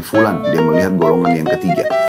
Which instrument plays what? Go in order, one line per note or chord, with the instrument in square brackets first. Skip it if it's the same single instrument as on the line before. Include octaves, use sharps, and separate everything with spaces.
[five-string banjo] A3 [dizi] C#5
[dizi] D5
[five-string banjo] A#4
[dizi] D#5
[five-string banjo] A#4 [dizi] E5
[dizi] F5
[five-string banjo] F#4 [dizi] D#5
[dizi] F5
E5
D#5
[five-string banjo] G4 [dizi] E5